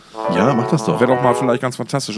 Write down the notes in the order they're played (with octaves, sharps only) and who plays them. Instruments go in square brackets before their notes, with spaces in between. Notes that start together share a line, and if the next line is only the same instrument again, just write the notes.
[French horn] A2
[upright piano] B4 D5
A4 C#5
[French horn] A2 [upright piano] F#4 A4
[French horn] A2
[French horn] B2 [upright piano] F#4
[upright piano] F#4
G#4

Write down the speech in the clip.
Ja, mach das doch. Wäre doch mal vielleicht ganz fantastisch.